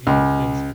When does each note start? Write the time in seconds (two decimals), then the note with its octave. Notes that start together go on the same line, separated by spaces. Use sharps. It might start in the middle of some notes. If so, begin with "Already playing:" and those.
0.07 C#2